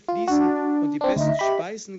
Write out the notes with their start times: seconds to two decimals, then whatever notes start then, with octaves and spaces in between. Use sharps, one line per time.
0.09 F4
0.28 D4 F#4
1.01 C4 D4
1.16 D2 D#4 D#5 E5
1.39 G4 B5